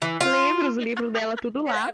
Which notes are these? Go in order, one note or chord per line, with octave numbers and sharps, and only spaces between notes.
E3
F4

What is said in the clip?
Lembra os livros dela tudo lá.